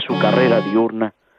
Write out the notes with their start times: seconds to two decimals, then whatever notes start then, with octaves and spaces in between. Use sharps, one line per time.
0.09 D3 F#3 C#4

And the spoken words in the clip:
su carrera diurna,